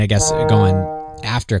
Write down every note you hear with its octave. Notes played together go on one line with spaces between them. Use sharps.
D#3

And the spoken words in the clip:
I guess going after